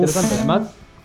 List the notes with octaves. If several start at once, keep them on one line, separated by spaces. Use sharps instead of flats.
A3
G#3
A3